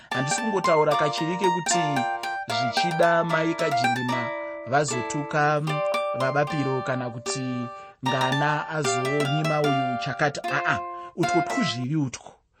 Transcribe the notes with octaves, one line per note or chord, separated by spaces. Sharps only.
G4 D5 A5
G5
A5
C6
F4 A#4 D5 D6
A#5
A#5
G5
F4 A#4 D5 A5
G5
G5
E4 A#4 D5 F5
G5
G5
A5
E4 A#4 D5
E5
F5
G5
A5
E4 A4 D5 A#5
E4 A4 D5
G4 D5 C6
D6
C6
G4 D5
G4 D5
G4 D5 A#5
A#5
A5
G4 D5 F5
E5
E5
F5
E5
G4 D5 F5
F4 C5
F4 C5 F5
E5